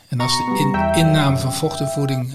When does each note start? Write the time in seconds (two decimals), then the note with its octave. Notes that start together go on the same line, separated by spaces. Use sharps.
0.20 B2 A#5 C#6
0.47 G3 B3
0.74 E2 E5 G5
1.02 D3 F#3
1.29 F#2